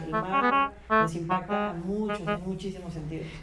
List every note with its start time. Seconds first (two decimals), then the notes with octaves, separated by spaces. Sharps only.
0.13 A3
0.32 C#4
0.42 B3
0.51 C#4
0.91 A3
1.30 F#3
1.49 G#3
2.09 G#3
2.27 G#3